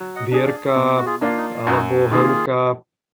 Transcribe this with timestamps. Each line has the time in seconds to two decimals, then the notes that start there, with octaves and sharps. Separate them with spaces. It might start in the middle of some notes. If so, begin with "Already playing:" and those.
Already playing: F#3
0.16 D#5 F#5
0.31 D4 G#4
0.46 D5 F5
0.76 B2
0.98 F#4
1.06 F4 G#4
1.21 A#3 D4 F4
1.37 D#4
1.66 F#2 D#4 F#4
2.11 D#3 A#3 F4 G#4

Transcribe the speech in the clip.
Vierka alebo Hanka